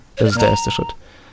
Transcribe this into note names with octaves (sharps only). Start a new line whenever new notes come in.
C#5
D5
F6
A#5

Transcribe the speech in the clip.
Das ist ja. der erste Schritt.